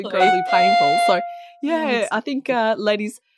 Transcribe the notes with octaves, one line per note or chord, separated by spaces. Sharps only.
F#5
F5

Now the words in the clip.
incredibly painful. So, yeah, Yes. I think, uh, ladies,